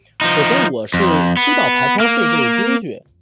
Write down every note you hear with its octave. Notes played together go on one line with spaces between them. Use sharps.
F3 D#4
F2
B3
A#3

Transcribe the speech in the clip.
首先，我是知道排片费这个规矩，